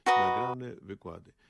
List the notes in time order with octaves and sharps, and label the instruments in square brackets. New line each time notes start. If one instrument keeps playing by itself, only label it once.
[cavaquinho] F#4 B4 D#5 A#5